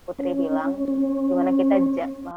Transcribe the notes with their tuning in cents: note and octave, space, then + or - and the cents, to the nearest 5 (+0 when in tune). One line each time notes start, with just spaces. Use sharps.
C#4 -5
C#4 -30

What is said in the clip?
Putri bilang, gimana kita